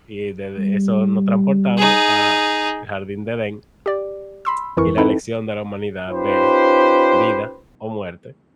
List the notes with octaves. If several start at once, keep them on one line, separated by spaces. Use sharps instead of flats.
G3
D#4 G#4
G4 D5
B5 C6 E6
G1 F2 E3 E4 A#4 C#6
C4 D#4 E4 A4 B4 G5
C#4 D#4 F4 G4 B4 C5